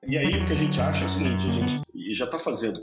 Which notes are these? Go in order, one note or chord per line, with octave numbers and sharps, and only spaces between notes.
C#3
F#3
E2 G3
F#3
D3
F#2
F#2
F#2
D3 A#3
B3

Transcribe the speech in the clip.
E aí o que a gente acha é o seguinte, a gente já está fazendo